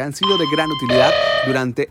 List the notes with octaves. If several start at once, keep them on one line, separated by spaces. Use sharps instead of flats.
C6
D5 D#5